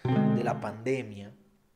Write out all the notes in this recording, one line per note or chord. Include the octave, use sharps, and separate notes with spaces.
B2 D3 G#3 C4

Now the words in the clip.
de la pandemia,